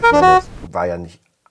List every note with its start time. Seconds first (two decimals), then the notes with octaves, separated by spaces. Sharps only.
0.03 A#4
0.12 D4
0.22 F#4